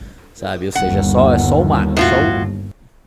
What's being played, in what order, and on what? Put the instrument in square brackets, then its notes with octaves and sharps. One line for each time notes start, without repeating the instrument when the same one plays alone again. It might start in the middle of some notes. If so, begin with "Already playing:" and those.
[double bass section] G1 D#2 [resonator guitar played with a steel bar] F#5
[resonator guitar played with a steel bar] A2 F4 F#4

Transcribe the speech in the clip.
sabe? Ou seja, é só, é só o ma é só o